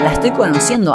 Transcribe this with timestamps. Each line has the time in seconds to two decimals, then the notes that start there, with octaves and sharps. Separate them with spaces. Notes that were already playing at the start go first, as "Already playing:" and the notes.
Already playing: F2 D3 F#3 A3 C#4 A#4
0.53 C#3 E3 A3 G#4